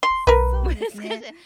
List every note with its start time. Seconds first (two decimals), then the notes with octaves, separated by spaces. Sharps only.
0.03 C6
0.27 B1 A#4 B4